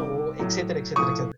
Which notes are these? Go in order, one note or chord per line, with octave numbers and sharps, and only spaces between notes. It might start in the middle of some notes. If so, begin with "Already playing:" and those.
Already playing: C3 D#3 G3 D6
A2 F#3
A2 F3 C#6 D#6